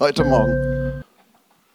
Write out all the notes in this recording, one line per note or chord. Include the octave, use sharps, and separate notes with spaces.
A#1 C#3 B3 C5 G6